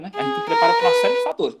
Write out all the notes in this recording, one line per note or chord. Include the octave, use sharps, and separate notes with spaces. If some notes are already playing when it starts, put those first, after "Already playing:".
G#4
A#4
B4